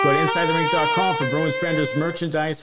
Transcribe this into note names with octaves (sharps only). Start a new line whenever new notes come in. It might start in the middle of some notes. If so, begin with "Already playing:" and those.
Already playing: G4
A#4
C5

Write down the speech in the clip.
Go to InsideTheRink.com for Bruins Benders merchandise.